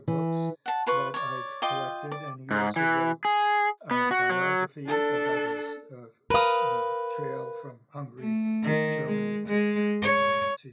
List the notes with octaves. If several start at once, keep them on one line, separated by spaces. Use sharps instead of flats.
E3
F#5 A5
F4 B4 C#6
C#5 D5
F4 D#5 G5 D6
D5
G#2
E3
G#4
B3
F#4
F#3
D4 A4
A#4 B4 F5 D#6
A3
D#3
G#3
G#3
C#5